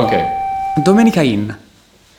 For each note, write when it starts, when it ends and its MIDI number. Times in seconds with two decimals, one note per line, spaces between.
0.01 1.06 79